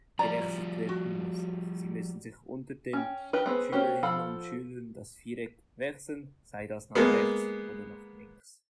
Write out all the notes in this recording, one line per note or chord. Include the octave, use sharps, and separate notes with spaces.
F3 G3 D5 A#5
F#4
C#4 G5
D#3 G4 A#4 B4
B3 C4 G#4 B4
A#3 C#4 F#4 G4 C5
F3 A4 F5 F#5 B5
G#3 A#3 B3